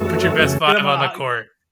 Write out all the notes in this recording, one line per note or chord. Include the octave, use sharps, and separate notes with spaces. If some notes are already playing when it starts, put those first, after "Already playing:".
Already playing: F#2 E3 A3 F#4 A4
C#3 A3 C#4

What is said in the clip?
Put your best five on the court.